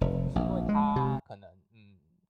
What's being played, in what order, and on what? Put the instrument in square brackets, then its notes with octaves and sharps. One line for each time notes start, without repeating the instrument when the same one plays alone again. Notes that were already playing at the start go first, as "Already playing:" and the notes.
[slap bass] F1
A#1
G#3
C3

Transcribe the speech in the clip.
就是因为他可能嗯